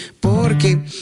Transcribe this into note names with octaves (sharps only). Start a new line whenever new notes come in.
A2
F3
D3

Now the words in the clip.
porque